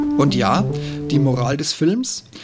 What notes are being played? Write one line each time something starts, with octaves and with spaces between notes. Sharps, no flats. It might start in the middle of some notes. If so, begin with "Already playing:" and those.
Already playing: D4
G3
C3
D3
C3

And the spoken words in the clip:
Und ja, die Moral des Films,